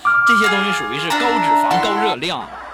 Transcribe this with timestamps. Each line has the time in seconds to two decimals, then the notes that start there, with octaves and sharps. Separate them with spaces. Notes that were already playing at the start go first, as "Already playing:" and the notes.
0.05 D6 F6
0.44 F4 G#4
1.10 D4 E5 A#5
1.71 E4 A4 F#5 C6